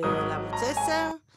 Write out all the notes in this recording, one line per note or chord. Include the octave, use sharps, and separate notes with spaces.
G#1 G#2 F#3 D#6
A#5
G#5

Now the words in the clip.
לערוץ 10,